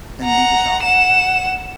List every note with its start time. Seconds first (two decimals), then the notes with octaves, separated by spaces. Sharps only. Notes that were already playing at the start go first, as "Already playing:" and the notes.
0.24 F#5 A#5
0.83 F#5 E7